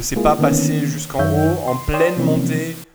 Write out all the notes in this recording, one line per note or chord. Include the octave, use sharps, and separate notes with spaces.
G#3 A#3 E4 F4 G#4
D3 D#3 A#3 B3 C#4
F#2 D#3 C#5 E5 G6
C6
C#5 D5 G5 C6 D#6
C3 E3 F3 A#3 C4 C#4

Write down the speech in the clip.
s'est pas passé jusqu'en haut. En pleine montée,